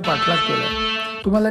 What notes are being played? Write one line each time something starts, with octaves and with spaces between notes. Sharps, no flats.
A3 A4